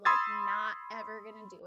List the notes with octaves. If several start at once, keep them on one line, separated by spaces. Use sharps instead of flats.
B5 C6 D#6 E6 G#6 A6